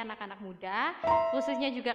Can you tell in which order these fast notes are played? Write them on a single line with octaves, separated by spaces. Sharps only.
E5 A#5 C6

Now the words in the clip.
anak-anak muda, khususnya juga